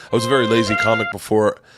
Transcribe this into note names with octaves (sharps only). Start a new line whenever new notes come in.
C5
F5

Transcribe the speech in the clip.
I was a very lazy comic before